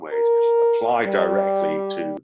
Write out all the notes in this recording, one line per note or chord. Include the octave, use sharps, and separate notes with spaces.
A#4
G3